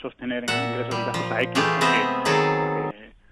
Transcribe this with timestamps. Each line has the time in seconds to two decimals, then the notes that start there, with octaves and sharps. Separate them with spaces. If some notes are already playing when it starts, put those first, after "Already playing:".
0.48 A#2 E5 F#5
0.91 G3
1.14 F3
1.55 E3 G#3 A3 F4 G4 G#4
1.81 C3 B3 C4 D#5 E5
2.25 D#3 F#3 G#4 A4